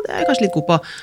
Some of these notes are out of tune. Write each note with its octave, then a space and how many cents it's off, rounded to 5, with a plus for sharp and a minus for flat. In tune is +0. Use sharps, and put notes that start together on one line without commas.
C5 -10 F5 +0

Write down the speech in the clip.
det er jeg kanskje litt god på,